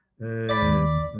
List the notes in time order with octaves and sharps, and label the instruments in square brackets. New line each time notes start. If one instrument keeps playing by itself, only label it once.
[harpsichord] D5 B5
[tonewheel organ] D#2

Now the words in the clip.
é,